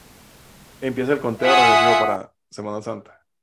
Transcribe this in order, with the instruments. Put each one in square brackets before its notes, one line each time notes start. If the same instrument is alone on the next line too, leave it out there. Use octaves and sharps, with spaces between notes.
[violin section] F4 E5 F#5 G#5 D#6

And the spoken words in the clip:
empieza el conteo regresivo para Semana Santa.